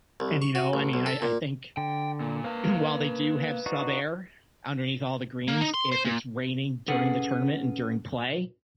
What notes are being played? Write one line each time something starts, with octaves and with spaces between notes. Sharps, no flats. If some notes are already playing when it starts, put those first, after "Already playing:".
C2
C#6
F#4
A1
B1
A4
A#2
D3 G5
A#2
A#3 B4 F5
D4 D#4 F#4
A#3
D#4
C6
C5
A#2
C#4 G#4 A4 B4 F#5